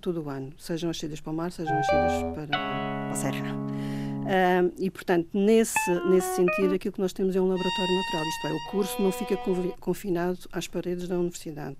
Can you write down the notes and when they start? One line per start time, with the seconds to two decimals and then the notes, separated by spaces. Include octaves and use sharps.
1.67 C#3 G5
1.89 E2 D5
2.53 C#3 G#3 C#5 E5 F#5
5.76 A5
5.96 F4
6.20 F#4
6.48 D#5
6.62 D4
7.59 A#5
8.70 B3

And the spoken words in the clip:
todo o ano, sejam as saídas para o mar, sejam as saídas para, para a serra. Uh, e, portanto, nesse, nesse sentido, aquilo que nós temos é um laboratório natural, isto é, o curso não fica confinado às paredes da universidade.